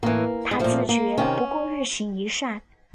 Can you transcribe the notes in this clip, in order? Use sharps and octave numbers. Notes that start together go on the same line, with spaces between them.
A2 E3 A#3
G#3
A#2 F3 A3
A#3
C3 D#3 C#4